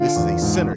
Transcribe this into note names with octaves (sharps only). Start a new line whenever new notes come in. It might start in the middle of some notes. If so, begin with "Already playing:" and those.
Already playing: D3 F4
E2
G#2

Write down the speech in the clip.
This is a center.